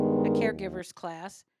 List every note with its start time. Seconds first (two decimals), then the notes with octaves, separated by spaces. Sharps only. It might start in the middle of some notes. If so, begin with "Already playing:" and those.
Already playing: G2 D#3 G#3 B3
0.13 A#4
0.50 D#2